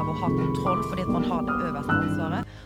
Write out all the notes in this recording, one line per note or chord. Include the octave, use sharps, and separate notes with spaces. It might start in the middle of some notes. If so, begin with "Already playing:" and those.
Already playing: G#2 D#3 G3 A#3 B5 C#6
F1 F2 C3 D#3 G#3
C6 D6
B1 B2 G3 A#3
D#6 F6
G#1 G2 E3 G3 E6 F#6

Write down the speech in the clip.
av å ha kontroll fordi at man har det øverste ansvaret,